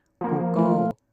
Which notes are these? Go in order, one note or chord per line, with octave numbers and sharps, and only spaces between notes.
F3 A#3
A3 F4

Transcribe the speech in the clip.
Google